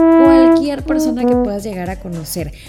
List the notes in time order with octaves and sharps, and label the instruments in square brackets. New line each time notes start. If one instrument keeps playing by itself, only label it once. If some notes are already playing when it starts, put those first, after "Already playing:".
Already playing: [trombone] E4
D#4
B3